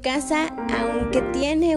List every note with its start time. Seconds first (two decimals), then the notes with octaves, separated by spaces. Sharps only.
0.15 C4
0.43 C4
0.58 A#3
0.73 A#3
0.87 D4
1.11 G4
1.16 F4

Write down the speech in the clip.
casa, aunque tiene